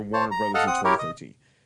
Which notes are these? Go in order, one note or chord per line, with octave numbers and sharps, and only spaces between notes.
C5 C#5 A5
A#5
A4 D#5 F5 F#5 A5
C4 F#5 D#6
E4 G4 A#4 C#5
D#5